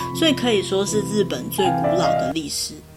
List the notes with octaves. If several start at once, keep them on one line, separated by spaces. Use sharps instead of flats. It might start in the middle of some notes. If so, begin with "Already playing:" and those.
Already playing: C3 F3 B5 C#6
C3 F3
C3 E3
G#5
C3 E3 F5 G5
D5 E5
D#5 F5
F5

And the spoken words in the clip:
所以可以说是日本最古老的历史